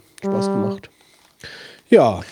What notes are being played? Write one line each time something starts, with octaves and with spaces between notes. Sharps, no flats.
G3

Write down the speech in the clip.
Spaß gemacht. Ja.